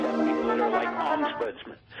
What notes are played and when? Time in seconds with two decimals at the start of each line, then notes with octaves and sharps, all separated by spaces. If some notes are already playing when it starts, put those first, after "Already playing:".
Already playing: A#3 D#4 G4 C5 E5
0.48 A4
0.60 G#4
0.73 F#4
0.84 F4
0.97 E4
1.09 D#4
1.21 D4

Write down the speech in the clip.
have people that are like ombudsmen.